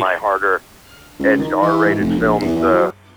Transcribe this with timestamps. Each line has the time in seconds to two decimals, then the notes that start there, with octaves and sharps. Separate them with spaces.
1.20 C#2
1.39 D#3
1.62 E3
1.86 G#2
2.00 F1
2.16 A#1
2.42 E2
2.56 E2
2.74 F#3